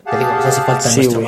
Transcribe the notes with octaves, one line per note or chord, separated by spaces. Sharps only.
G4 G#4 F5 F#5 A5